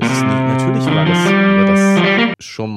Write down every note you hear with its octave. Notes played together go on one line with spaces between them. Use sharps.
A#2
C3
D#3
F3
G3
F3
G3
A#3